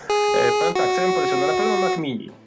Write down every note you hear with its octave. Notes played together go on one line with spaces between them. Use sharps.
G#4
F#4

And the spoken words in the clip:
E, powiem tak, co ja bym polecił? No na pewno Mac Mini.